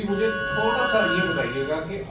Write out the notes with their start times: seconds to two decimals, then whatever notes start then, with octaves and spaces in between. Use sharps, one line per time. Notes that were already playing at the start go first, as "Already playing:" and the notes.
0.12 C#5 F#6